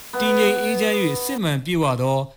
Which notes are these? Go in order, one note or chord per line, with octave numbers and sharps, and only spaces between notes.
B3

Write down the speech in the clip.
တည်ငြိမ်အေးချမ်း၍စစ်မှန်ပြေဝသော